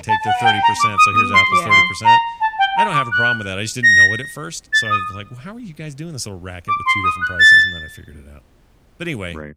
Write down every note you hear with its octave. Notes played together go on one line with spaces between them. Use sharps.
A5
F#5
G5
A#5
D6
D#6
D#6
C6
D6
C6
A#5
A5
G5
A#5
D6
F#6
A#6
A6
D#6
D6
C6
D#6
F#6
A6